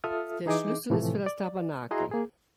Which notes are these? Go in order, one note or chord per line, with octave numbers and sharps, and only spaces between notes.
F4 A4 E5 D#6 F6
E3 D#4 G#4 D#5 D6
A2 C3 E3 F3 A3
D5
E4 F#4 G#4 D#5 A#5 C6
A#3 G#4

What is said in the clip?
Der Schlüssel ist für das Tabernakel.